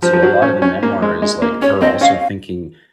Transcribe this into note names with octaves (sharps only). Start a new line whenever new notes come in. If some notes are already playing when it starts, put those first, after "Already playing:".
F3 C5
F3
F#3
C#4
C#4
A#3
G#3
G#3
A#3
C#4 C#5
C4 D#5
C#4 F5